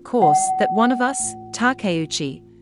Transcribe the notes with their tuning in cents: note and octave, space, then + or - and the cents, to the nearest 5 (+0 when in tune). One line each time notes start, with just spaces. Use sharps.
F#5 +30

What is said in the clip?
course that one of us, Takeuchi,